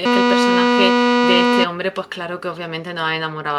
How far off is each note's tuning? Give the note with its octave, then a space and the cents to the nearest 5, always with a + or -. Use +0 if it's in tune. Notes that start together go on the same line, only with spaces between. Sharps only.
B3 -25